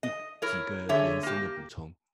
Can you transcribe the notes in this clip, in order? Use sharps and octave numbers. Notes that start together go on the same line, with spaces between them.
D#5
E4 A#4 C#5
D3 G#4 C#5 E5
A#3 G4